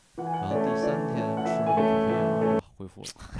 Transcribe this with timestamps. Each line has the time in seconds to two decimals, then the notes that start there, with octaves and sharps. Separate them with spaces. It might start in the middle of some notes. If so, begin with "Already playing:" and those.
0.18 E3 F#5
0.27 G#5
0.34 F#5
0.50 A3 C#4 D5
0.66 C#5
0.82 E3 D5
1.14 A3 C#4
1.37 F#5
1.45 E3 E5
1.66 G#5
1.77 A3 C#4
2.09 E3 E5
2.41 A3 C#4